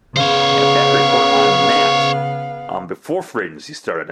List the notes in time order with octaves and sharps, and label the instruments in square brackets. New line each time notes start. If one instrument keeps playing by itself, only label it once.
[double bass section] C#3 [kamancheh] B3 F5 [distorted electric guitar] C5 C#5